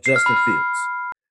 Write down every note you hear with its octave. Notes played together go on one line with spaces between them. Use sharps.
C7
F6
B5
F6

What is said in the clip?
Justin Fields.